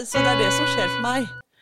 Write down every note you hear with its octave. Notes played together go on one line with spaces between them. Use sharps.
D2 B2 C#4 B4 F#6